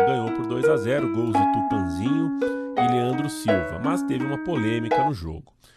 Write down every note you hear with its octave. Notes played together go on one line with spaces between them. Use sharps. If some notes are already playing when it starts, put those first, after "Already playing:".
Already playing: A#4 F#5 A#5
E4
A#4
E4
C#4 E5 G#5
C#4
C#4
B4
G#4 D#5 F#5
D#4
B4 C#5 E5
C#4
D#4
D#4
B4 E5 G#5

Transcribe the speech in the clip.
Ganhou por 2 a 0 gols de Tupanzinho e Leandro Silva, mas teve uma polêmica no jogo.